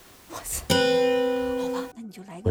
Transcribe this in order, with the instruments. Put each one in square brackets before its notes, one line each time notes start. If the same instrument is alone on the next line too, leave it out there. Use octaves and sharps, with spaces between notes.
[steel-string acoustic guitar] C4 B4